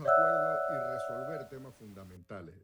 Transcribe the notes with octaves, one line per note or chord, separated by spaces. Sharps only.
C#5 D5 E5 F#5 E6 F#6